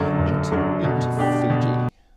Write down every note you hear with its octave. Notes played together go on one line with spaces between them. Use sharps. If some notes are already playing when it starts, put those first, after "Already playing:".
Already playing: G1 F#2 F#3 A3 D4
G1
F#2 F#3 A3 D4
B2
A3 D4 G4
B2